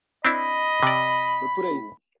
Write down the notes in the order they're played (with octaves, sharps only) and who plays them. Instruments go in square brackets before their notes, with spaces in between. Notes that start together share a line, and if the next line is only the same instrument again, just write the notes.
[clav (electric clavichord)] C4 D4 E4 [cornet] D#5 [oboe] B5
[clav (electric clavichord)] C3 D5